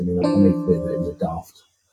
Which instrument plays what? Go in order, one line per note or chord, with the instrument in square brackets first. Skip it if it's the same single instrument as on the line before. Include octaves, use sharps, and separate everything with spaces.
[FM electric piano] E3 F3 D4 C5 D5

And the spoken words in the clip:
I mean, I, I made clear that it was a daft